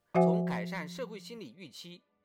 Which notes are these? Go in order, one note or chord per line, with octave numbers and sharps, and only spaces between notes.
F3 F#4 C5 E5 F#5 G#5